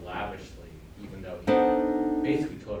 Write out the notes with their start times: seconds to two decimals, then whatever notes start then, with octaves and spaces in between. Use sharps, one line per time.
1.47 B3 D4 D#4 A4 C5 F#5